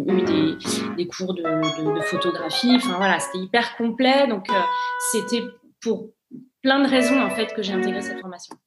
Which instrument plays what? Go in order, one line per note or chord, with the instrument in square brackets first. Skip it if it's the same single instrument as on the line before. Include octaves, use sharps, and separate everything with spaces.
[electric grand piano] F#3 G#3 A#3 F4 F#4
A1 F#2 F#3 G3 D#4 G4
F#6
F#2 A#2 G#3
[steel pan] E5
C#6
G#4
D#5
C#5
C5
G5
F5
C#6
B5
C#5
[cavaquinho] B4
[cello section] B4 D5 E5
A#3 C#4 F#4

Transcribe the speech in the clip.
eu des, des cours de, de, de, photographie. Enfin voilà, c'était hyper complet. Donc euh, c'était pour plein de raisons en fait que j'ai intégré cette formation.